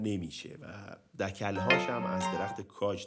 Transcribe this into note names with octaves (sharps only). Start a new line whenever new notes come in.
F#3 G5
F4 A4 D#5 D#6
F#3
G4 A#5 C6
G5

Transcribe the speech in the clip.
نمیشه و دکلهاش هم از درخت کاج